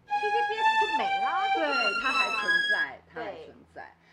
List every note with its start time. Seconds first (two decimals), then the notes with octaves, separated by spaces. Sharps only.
0.11 G#5
0.54 A5
1.03 G5
1.39 G5
1.72 F6
2.06 E6
2.43 G#6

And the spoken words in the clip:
TVBS 就没啦，就对，它还存在，它还存在。